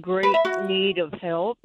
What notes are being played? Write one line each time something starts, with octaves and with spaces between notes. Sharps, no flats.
B4
E5
F#4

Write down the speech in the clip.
great need of help.